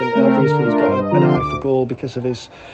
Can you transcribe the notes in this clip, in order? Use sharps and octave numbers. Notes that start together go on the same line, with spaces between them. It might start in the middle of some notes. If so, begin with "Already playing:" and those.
Already playing: A#4
A3 C4
D3
A3 D4 F4
G2 C5
D#5
D3 F3 C4 F4 A#5
C6
D2 D6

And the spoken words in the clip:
And, and obviously he's got a, an eye for goal because of his